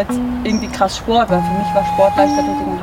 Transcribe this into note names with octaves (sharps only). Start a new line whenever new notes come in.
B3
F3 G#5
D4